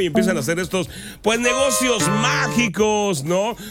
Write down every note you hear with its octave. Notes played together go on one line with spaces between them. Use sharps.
A3
C5 D#5
D3 C5 A5 A#6